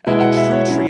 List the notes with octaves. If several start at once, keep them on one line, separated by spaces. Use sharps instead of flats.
B2 G#3 B3 E4
F#5
E5
C#5
F#3 C#4 E4